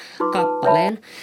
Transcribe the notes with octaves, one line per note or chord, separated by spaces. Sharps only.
D#4 F4 B4 C6 D6
B4 A5
B4 C#5 E5 A5 B5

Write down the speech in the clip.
kappaleen.